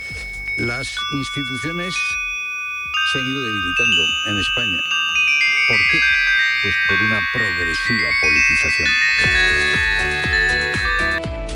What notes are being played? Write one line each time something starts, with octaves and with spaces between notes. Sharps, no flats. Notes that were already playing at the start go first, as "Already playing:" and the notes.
Already playing: C#7
C#7
D6 F#6
D#7
D#6 G6 F7
E7
F7
F#7
E7
D6 G6 F7
D#7
D7
C7
C#7
B6
G#6
G6
G6
G6
A#6
C#6 F#6
A#6
A#6
B6
C7
C#7
D#7
E7
B6
D#6 F#6 A6
A#6
A6
G#6
A6
D6 G6